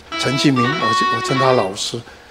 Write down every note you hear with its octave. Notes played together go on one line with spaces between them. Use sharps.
E4
G4
F#4
E4
F#4
E4
F#4
G4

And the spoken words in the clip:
陈其明，我我称他老师，